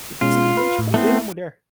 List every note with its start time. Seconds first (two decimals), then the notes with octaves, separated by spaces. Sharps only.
0.21 B2 G#3 C#4 F4
0.57 B4 F5
0.79 A2
0.94 A3 B3 C4 E4